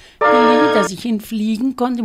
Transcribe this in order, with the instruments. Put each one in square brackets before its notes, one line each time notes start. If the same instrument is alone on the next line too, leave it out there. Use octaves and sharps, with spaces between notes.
[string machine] D#4 G#6 [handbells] A4 A#5 [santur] D5 F5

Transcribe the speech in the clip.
geliehen, dass ich hinfliegen konnte.